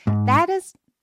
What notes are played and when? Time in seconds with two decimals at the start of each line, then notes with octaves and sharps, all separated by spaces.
0.07 G#2